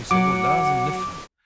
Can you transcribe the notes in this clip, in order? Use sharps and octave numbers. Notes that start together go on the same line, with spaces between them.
F#3 F#5 D6